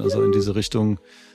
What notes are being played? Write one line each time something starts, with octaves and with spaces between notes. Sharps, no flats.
G4
C#5
G4